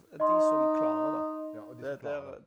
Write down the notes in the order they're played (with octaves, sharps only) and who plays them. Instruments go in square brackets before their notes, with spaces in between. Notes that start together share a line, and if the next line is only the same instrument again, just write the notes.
[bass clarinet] D#4 [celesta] D#5 C6